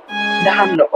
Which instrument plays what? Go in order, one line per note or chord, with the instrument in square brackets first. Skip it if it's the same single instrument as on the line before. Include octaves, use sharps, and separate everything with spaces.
[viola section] G#3 C#4 G#5